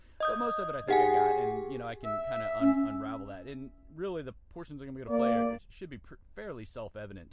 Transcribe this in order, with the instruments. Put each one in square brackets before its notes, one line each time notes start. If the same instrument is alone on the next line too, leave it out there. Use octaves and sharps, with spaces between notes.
[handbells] D#5 D#6 G6
[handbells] D#4 F#5 G#5 [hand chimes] G4 G#4
[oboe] E5
[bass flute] C#4 [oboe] E5
[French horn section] A#3 [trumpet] D5